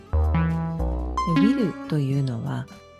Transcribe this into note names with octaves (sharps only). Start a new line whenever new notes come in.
D#2
E3
B1
C6
C#4